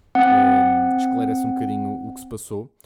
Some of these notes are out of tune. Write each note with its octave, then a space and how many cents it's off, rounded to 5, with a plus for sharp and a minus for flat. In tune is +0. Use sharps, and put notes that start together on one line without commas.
C4 +0 F#5 +0